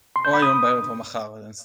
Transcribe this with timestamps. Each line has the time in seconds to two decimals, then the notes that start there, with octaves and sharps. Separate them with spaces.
0.16 C6
0.25 G6
0.33 B5
0.42 D#6